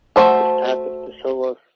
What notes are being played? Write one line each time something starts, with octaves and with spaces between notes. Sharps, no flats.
A3 F#4 C5 A5